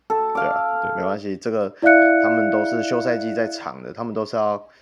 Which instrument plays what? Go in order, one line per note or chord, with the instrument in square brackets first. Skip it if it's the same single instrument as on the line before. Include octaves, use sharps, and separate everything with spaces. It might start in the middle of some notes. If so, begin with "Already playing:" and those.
[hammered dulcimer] A4
F5 D6
[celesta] E4 D5 E5 F5 F#6 C#7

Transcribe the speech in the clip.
对啊，对，没关系，这个他们都是休赛季在场的，他们都是要